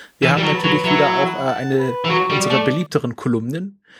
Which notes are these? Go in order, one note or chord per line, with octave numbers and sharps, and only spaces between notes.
E3 A5
G3
F#3
B4
F#3
F#3 E4
F#5
A5
B4
E3
F#3 F#4
G3
D5
A3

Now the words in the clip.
Wir haben natürlich wieder auch äh, eine unserer beliebteren Kolumnen,